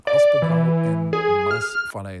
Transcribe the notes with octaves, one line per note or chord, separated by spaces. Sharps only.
D5
E3
G#4
F6